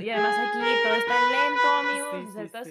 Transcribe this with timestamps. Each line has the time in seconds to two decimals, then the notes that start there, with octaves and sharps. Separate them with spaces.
0.15 G#4
0.62 A#4
1.08 B4
1.54 B4